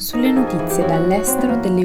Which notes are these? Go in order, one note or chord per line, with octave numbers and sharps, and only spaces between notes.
F2 D#4
A#4
A4
F2 G#4
G#4
E3 G#4
G4
F#2 F#4
F#4
F#2
F#4
F#2 C4
B3
E3 A#3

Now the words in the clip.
sulle notizie dall'estero delle